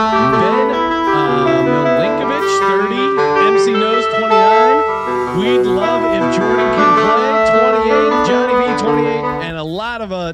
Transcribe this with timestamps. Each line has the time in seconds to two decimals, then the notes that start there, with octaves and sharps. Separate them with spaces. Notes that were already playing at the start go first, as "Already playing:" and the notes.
Already playing: A3
0.13 G4
0.32 A3
0.51 B3
0.70 E4
0.89 E4
1.08 G4
1.27 B2
1.45 E4
1.65 B3
1.84 E4
2.03 D3
2.22 G3
2.41 G4
2.60 G3
2.79 G3
2.97 G4
3.16 D3
3.36 G4
3.55 G3
3.73 A4
3.92 E5
4.12 E5
4.31 A4
4.49 E5
4.68 E5
4.87 G3
5.06 B2
5.25 B2
5.44 B2
5.63 B2
5.82 E4
6.01 E4
6.20 B2
6.39 B2
6.57 A3
6.77 D4
6.96 A3
7.15 A3
7.34 E5
7.52 A3
7.72 A3
7.90 D4
8.10 B3
8.28 B3
8.47 B3
8.66 D3
8.85 D3
9.04 D3
9.23 B3